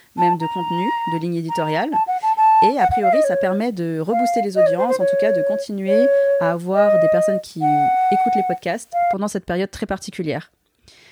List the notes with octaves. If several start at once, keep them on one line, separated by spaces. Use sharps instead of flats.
A5
A#5
A#5
A5
F#5
A5
A5
F#5
F#5
F5
D#5
C#5
F5
D#5
C#5
C5
C5
C#5
C#5
D#5
F#5
F5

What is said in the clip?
même de contenu, de ligne éditoriale. Et a priori, ça permet de rebooster les audiences, en tout cas de continuer à avoir des personnes qui écoutent les podcasts pendant cette période très particulière.